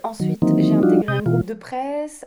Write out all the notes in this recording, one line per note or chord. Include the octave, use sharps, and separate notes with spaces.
D#3 F#3
D#3 E3 F#3 A#3 C4 D#4
F3 G3 D4 D#4 F4 F#4
C3 D#6 G6
B2 E3 F4